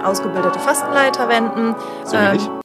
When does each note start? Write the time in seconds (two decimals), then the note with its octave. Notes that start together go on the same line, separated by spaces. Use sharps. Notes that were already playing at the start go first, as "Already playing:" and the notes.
Already playing: A2 C#3 F#3 A3 B3 C#4 A5
0.14 B5
0.35 D3 A3 C#4 A5
0.50 F#5
0.64 A5
0.78 B2 G3 C#4
0.92 D5
1.06 C#5
1.21 C#3 G3 B3 D5
1.63 C#3 E3 B3
2.06 A2 F#3 A3 C#4 E5
2.20 A5
2.35 B5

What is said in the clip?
ausgebildete Fastenleiter wenden. So wie ähm, ich.